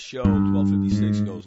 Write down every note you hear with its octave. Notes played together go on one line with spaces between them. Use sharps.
G2
G#2